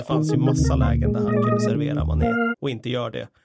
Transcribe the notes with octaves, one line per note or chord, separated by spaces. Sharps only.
D#3 G4
G#4
C3
G#4
D2
A#4
A#2 C5
G#3
A#2 D#5
D5
D#5
G#3
D3
D#2
A#3 F5